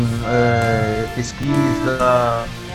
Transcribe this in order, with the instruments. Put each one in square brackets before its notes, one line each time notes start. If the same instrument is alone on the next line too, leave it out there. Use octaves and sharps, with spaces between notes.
[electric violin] F5
D4 E4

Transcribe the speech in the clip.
é, pesquisa,